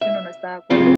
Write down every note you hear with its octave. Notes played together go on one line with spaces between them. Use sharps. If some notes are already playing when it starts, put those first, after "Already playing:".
E5
C#3 F#3 C4 F4 G4